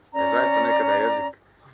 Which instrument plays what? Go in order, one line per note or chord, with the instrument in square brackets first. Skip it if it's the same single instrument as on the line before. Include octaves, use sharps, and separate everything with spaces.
[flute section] C#4 D5 A#5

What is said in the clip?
Pa je zaista nekada jezik